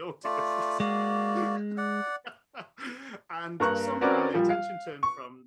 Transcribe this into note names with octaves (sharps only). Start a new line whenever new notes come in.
A3 F4 D5
G#3 A#3 F#4 D5
D5 F#5
G2 A#3 A#5 C#6 F#6
C4 C#4 F#4 A#4 B4 D5
A#2 F3 G3
F5
C#6